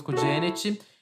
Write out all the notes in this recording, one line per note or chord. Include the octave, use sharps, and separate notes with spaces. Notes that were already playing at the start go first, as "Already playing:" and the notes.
E4 F#4 A4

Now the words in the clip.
com Janet.